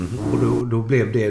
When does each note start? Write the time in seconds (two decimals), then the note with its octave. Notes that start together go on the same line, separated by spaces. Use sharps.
0.17 G#2
0.21 D2 A2 D3 F3